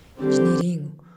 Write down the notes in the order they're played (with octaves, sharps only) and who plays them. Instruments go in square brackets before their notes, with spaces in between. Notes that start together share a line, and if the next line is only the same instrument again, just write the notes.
[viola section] D3 G3 C4 G4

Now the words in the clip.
инженерийн